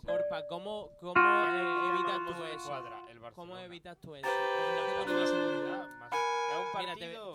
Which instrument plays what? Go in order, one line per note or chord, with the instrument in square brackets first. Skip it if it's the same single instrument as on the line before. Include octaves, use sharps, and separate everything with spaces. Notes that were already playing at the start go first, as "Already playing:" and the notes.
[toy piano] D5
[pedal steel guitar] F4 F#4
[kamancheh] G4 B4 [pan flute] C5 [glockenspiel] A#5 A6
[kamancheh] D4 C5 [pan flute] F4 [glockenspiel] F#6
[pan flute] A#4 [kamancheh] G#5 [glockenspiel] B5 C#7